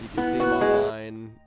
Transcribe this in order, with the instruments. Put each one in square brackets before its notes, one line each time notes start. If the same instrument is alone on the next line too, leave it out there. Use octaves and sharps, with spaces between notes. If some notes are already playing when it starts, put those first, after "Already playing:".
[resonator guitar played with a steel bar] B3 [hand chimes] E4
[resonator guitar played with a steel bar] F#4 [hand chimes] B4
[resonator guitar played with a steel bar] G#3 [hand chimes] G#4